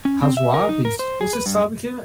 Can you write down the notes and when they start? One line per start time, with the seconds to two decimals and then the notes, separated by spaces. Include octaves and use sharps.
0.05 C#4
0.23 C4
0.37 E5
0.54 A#4
0.69 D#4
0.85 A#4
0.99 C5
1.21 G#4
1.33 B4
1.46 G2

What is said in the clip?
razoáveis, você sabe que,